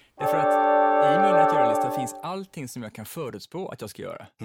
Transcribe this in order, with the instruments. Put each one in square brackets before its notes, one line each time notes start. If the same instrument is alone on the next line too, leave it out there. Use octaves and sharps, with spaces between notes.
[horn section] D4 G4 A4 C#5 D5 G5